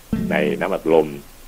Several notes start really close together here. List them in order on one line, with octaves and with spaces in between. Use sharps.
A3 G#3 F#3